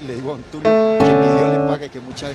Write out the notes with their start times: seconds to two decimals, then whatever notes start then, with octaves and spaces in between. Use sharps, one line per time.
0.65 A3
1.00 D3 C#4